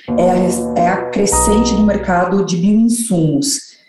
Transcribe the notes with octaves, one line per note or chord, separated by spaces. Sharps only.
D#2 B2
B1 A#5 D#6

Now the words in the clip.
é a, é a crescente do mercado de bioinsumos.